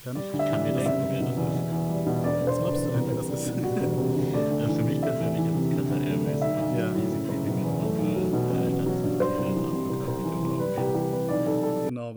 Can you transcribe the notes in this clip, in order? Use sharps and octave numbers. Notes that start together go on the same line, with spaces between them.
G3 D5
D2
E5
E3
D5
C3
D5
F#1 E5
F#1
B2
E2
E2
E2
G3
B2
E1 D5
E1
C5
D3
B4
E2
C2
C2
G3
B2
G3 F#4
E1
C3
D2
A3 D5
D2
E3
C3
A3 E5
E2
E3
C3
D2
D2
A3
D3
B1 E5
B1
F#3
A2
F#1
F#1
B2
E2
A3
B1
F#3
B2
A1
A1
F#3
G2
G3 C5
C2
E3
C3
C2
C2
E3
C3
G3 B4
C2 G4
E3 G4
C3 B4
B1 D5
B1 A4
G3 A4